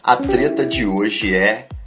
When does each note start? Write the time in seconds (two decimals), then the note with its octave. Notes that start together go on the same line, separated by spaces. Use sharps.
0.20 C#4
0.29 G4
0.38 E4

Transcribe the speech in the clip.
A treta de hoje é